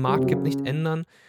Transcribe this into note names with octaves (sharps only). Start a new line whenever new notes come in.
G3
C3
F#3
C#3